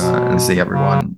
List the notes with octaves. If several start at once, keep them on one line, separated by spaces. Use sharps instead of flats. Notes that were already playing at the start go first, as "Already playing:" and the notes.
B2
C#3